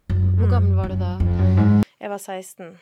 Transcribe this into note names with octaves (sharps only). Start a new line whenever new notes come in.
F#2
F#2
F2
F#2
G#2